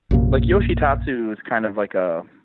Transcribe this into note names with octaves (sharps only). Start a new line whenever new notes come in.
A#1 F#2 C3 A#3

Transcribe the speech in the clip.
like Yoshitatsu is kind of like a